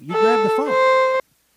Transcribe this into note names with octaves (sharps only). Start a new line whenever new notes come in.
A4
C5